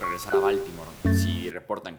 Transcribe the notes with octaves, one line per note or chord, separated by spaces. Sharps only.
C#6
G4 F#6
F#2 A3 A6